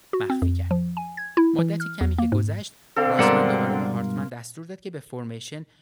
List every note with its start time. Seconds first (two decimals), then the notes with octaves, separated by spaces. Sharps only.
0.13 F#4
0.30 C4
0.42 F2
0.71 F3
0.97 G#5
1.17 G#6
1.37 E4
1.59 E3
1.80 F6
2.01 E2
2.18 A#3
2.32 G#2
2.96 D3 C4 A4 F5
3.19 G2 B2 G#3 A#4 D5 F#5 C6